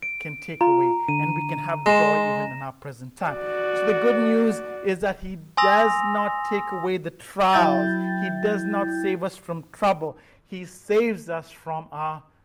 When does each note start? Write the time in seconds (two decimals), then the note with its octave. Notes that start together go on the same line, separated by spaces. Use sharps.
0.02 D7
0.61 F4 A#5
1.08 D3 D#7
1.86 G#3 C6 A#6 E7
3.25 F#4 D5
5.57 G#5 C6 D#6 E6 A#6 F7
7.53 F#3 E4 G5 G6 A6